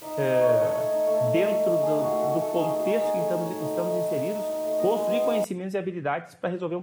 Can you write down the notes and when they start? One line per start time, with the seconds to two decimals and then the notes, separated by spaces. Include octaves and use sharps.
0.01 D#4 E5
0.18 D#4 D#5
0.32 D#4
0.41 C#5
0.47 A3
0.61 A3 A4
0.77 A3
0.91 D#4
1.07 A3
1.21 D#4
1.36 A3
1.51 A3
1.65 A3
1.81 A3 G#4
1.96 D#4 F#4
2.11 A3
2.20 F#4
2.26 A3
2.40 A3 A4
2.55 D#4 G#4
2.70 A3
2.80 D#4 F#4
3.00 D#4 G#4
3.16 A3 A4
3.29 D#4
3.40 D#4 C#5
3.59 D#4 E5
3.75 D#4
3.89 A3
4.04 A3
4.19 A3
4.34 D#4
4.49 D#4
4.64 A3
4.79 B3 D#5
4.94 G#3
5.08 B3
5.24 D#4